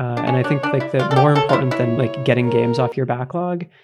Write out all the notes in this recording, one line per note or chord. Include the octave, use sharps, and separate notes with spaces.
D4
C#4 C#5
D4
D4 D5
E4
F4 D5
A4
G4
A4 C#5
F4
E4
E4
A#4